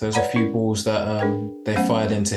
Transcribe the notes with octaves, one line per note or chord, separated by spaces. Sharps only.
B4 C#5 D5 F#5 A#5 B5
C#4 E4 A#4
D4 G#4 A#4 B4 G5
F#3 A3 B3 C#4 C5 F#5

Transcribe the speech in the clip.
There's a few balls that um they fired into